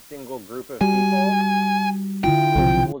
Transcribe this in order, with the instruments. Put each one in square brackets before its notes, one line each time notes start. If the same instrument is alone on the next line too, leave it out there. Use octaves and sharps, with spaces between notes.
[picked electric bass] G3 [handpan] F#4 [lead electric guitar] G#5
[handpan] D3 E4 F4 [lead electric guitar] G5
[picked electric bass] B1 C3 F3